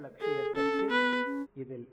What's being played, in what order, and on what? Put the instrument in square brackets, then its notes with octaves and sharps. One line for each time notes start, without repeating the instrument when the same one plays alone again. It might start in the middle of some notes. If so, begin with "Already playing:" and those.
[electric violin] G#4 [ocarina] A4
[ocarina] C#4 [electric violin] A4
[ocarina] C#4
[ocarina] B3 [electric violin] B4
[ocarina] C#4